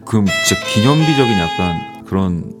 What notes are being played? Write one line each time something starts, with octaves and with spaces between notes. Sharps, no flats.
E5
C5
G#4